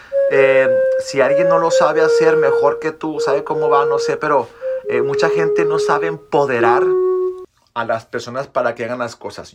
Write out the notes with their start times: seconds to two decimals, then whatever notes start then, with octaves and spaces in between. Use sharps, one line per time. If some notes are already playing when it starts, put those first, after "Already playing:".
0.13 C#5
0.32 A#4
0.36 C5
1.26 C#5
1.70 C5
1.94 A#4
3.17 A#4
3.28 G#4
3.50 A#4
4.62 C5
4.85 G#4
6.60 F4
6.65 F#4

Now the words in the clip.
eh, si alguien no lo sabe hacer mejor que tú, sabe cómo va, no sé, pero eh, mucha gente no sabe empoderar a las personas para que hagan las cosas.